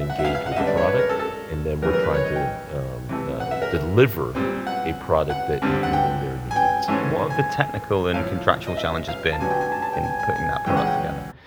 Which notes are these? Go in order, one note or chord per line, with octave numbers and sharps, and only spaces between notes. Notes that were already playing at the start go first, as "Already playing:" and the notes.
Already playing: F#2 E5
F#5
E5
F5
F5
F#5
D#5
D3 G3 B3 D4 E5
D5
C#5
B4
A#4
A4
A4
F2 C#3 E3 G3 B3 A#4
A#4
B4
C#5
D#5
G5
C3 E3 A3
F#5
E5
A#4
A#2 G3 C4
F#5
F#5
G2 D3 G3 C4
F#5
G5
G#5
G5
G#2 E3 A3 C#4
G#5
A2 F3 A3 F5
D#5
E5
F5
A5
D3 F#3 B3 D4 G#5
G5
G#5
A5
A5
G5
G#5
G#5
G#5
E2 C#3 E3 G#3 C#4 G5
F#5
G5